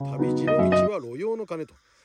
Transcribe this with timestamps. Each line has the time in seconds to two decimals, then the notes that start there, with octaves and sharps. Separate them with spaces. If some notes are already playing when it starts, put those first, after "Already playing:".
Already playing: C#3
0.18 F#3 B3 D#4
0.47 D#5
0.58 F#2 E5
0.72 D#5